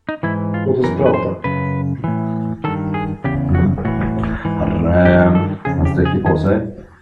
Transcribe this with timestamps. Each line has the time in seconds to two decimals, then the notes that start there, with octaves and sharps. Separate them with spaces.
0.09 D#4
0.23 G#2 E3 E4
0.54 F4
0.84 F#2 C#3 E3 A#4
1.06 B4
1.14 C5
1.44 F#2 C#3 B4
2.04 A2 E3
2.64 G2 D#3 A4
2.94 G#4
3.24 E2 C#3 G4
3.55 F#4
3.85 A2 E3 F#4
4.45 G#2 E3
5.05 G2 D#3 G4
5.35 A4
5.65 F2 C#3 G#4
5.85 G4
6.05 G#4
6.26 D#3 G#4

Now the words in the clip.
låt oss prata. Han, eh, han sträcker på sig.